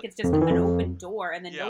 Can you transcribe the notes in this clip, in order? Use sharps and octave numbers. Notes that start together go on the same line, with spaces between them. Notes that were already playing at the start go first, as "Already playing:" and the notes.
F2
D#3
E3
F2